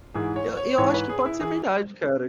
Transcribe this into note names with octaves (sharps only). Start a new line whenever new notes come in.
G#2 E3 G#4
C#5
C#5
G#2 E3 C#5
B4
G#4
E4
E3 G#4